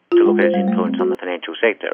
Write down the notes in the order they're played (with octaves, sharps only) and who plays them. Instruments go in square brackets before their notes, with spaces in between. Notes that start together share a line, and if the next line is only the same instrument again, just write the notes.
[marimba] F4
G#3
C5
G3
A3
C4
F#4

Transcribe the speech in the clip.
to look at its influence on the financial sector.